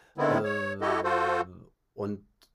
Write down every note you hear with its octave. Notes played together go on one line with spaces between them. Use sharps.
D3 D#3 G#3 B3 C4 E4
C#5
E4 F#4 G4 A4 D#5
F4 F#4 A4 C5